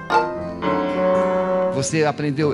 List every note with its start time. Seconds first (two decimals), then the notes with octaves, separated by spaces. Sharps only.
0.10 F4 A#4 D#5 A5
0.62 F#2 D3 D#3 C#5
0.95 F#3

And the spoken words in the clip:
Você aprendeu?